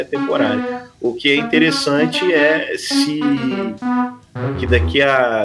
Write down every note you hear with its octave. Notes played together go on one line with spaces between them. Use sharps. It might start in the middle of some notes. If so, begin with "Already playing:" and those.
C#4
C#4
B3
A#3
B3
C#4
B3
D4
D4
C#4
B3
A#3
G3
B3
B2
C#3
F#2
E2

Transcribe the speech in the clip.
é temporário. O que é interessante é se que daqui a